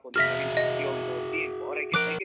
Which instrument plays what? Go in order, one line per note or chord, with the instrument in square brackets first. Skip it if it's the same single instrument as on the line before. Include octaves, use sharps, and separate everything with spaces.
[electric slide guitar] F#4 G#4 E5 [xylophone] F6 A#6 B6
[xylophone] D#5
[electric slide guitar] F3 A#4 [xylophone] D6 F#6 D7